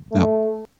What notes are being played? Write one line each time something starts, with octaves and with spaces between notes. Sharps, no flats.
A3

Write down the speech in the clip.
Ja.